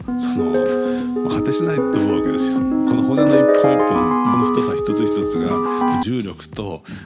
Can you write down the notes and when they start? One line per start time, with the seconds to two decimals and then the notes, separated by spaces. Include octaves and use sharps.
0.08 B3
0.23 B3
0.39 G#4
0.54 G#4 C5
0.69 B3
0.85 B3
1.00 B3
1.16 G#4
1.32 D#4
1.48 G#4
1.62 G#4
1.78 C4 B4
1.93 D#4
2.09 G#4
2.25 C4
2.40 C4
2.56 C4
2.71 D#4
2.87 C4
3.02 C4
3.17 D#4 B4 D5
3.33 G#4 B4 D5
3.48 G#4 C5 D#5
3.64 D#4 F5 G#5
3.79 G#4 G#5 C6
3.95 B3 B5 D6
4.11 B3 G#5 C6
4.26 B3 B5 D6
4.42 G#4
4.57 G#4
4.73 G#4
4.89 D#4
5.03 G#4
5.19 G#4
5.35 B3
5.50 G#4 B5 D6
5.65 B3 G#5 C6
5.81 B3 G5 B5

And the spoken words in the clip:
その果てしないと思うわけですよ。この骨の一本一本この太さ一つ一つが重力と